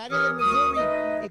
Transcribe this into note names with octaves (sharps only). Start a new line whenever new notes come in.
E3 G4 A#4 C#5 D#6 F6
D2 A#4 C#6 D#6
A3 D#4 B4 D#5